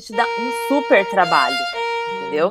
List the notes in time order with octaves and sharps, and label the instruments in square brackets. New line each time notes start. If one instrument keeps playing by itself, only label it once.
[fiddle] A#4
F5
A#4